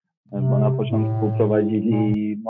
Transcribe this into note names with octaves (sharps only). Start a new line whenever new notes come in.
C3
A2
A#2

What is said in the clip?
e, bo na początku prowadzili